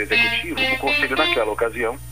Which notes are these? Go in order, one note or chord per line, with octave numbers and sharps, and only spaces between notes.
A#3
C4
D4
F4